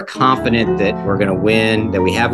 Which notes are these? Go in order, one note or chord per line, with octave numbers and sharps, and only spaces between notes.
G#3 D#4
E4
D2
F4
F3
F#4
A3
C2
E3
A#3 G#4
F#2 A4
F3 A#4